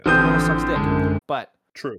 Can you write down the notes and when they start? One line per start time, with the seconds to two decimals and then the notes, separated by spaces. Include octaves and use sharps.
0.06 A1 D3 E3 F3 C4 D#6 G6
0.76 F#2 D3 G#3